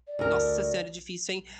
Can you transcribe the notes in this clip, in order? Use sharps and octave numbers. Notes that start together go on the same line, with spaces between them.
D5
D2 A#4